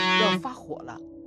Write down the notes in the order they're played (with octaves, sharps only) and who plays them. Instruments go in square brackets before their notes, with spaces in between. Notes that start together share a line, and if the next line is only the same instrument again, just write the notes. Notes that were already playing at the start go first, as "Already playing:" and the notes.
Already playing: [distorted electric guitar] F#3